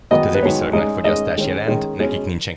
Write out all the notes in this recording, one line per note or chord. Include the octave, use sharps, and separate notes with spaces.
G#2 D#3 F#3 B3 D#5
B4
G#2 D#3 F#3 B3 C#5
G#2 G#3 C#4 D#5
G#2 G#3 C#4 D#5
D#3 G#3 C#4
D#3 G#3 C#4
B2 G#3 C#4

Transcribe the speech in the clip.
ott azért viszonylag nagy fogyasztás jelent, nekik nincsen